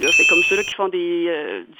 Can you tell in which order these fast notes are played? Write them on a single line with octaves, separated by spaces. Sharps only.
D#7 G7 E7